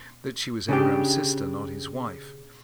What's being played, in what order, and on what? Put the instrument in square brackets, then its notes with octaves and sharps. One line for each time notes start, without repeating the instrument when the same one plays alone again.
[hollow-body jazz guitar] C#3 D4 G4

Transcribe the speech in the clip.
that she was Abraham's sister, not his wife